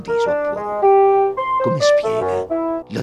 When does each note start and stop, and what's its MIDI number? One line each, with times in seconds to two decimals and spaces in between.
0.08 0.25 70
0.26 0.51 62
0.56 0.81 56
0.83 1.28 67
1.37 1.56 84
1.60 1.73 72
1.80 1.96 74
2.04 2.18 57
2.20 2.40 42
2.50 2.78 64